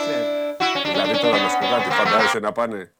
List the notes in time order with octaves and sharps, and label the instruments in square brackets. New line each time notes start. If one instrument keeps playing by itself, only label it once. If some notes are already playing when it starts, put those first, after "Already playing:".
Already playing: [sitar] D4 E4
E4 F#4
C#4
D4
C#4
D4
C#4
D4
B3 C#4
B3 C#4
B3
A#3 C4
A3 B3
A#3 C4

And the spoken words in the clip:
ναι, Δηλαδή τώρα να σου πω κάτι, φαντάζεσαι να πάνε.